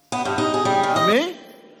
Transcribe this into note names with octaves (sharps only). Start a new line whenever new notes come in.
B3
G2
D#4
G#4
G3
D#3
D#5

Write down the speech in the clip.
Amém?